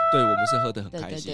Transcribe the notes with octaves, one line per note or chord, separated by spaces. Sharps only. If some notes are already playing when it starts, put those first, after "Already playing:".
Already playing: E5
F5
E5